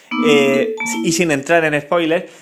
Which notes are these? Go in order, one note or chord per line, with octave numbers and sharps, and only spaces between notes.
A#3 B3 D#4 D6 E6
A4
A#3 A5
E4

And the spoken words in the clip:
eh, y sin entrar en spoilers,